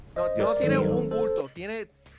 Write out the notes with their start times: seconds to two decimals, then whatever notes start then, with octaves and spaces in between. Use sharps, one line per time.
0.16 C5 D#5
0.40 A#4 D5
0.57 D5
0.63 D#3 F#3 C4 D#4 A4 C5
0.78 A#4
0.87 A4
1.11 A4 C5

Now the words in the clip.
No, Dios no tiene mío. un bulto, tiene